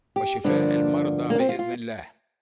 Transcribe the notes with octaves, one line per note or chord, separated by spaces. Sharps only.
G4
G2 D3 F3 A#3 D4
A#3
D4
C4
F4
F4